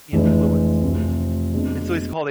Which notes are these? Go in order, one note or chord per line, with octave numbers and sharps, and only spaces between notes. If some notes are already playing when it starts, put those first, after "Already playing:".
F1 F2 E3 G#3 D4
F1 F2 C3
B2 G#3 D4